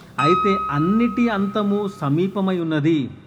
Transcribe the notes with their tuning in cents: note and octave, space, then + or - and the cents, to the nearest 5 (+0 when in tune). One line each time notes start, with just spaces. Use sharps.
D#6 +30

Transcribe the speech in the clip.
అయితే అన్నిటి అంతము సమీపమై ఉన్నది.